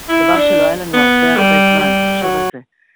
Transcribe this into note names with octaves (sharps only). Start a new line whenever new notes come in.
E4
D4
B3
G3
G3
F#3